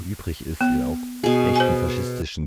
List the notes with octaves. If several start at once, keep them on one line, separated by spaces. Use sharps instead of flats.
B3
B2 G#4
C5 G#5